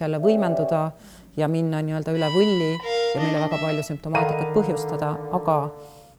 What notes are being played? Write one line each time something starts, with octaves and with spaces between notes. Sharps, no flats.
C#4 G4 B4 C#5 D5 E5
B5
A#4 F5
D4 D#5
E5
D3 D#3 A4 F5 F#5 A#5 B5 D#7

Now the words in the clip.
jälle võimenduda ja minna nii-öelda üle võlli ja meile väga palju sümptomaatikat põhjustada, aga